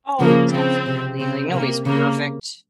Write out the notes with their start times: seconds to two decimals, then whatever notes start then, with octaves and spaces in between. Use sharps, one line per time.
0.19 C#3 F3 A#3
0.53 C#3 C4
0.87 C3
1.19 C#3 C4
1.52 C3 A#3
1.86 C#3 A#3